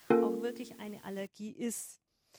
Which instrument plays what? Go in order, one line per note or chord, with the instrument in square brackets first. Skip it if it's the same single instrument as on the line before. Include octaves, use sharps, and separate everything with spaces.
[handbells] A#3 C#4 F4 A4 A#4 G5